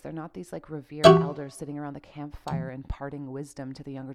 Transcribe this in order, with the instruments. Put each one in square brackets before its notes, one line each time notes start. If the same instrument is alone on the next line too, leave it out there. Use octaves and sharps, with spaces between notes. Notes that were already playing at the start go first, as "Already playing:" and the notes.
[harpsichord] F#4 G4 E5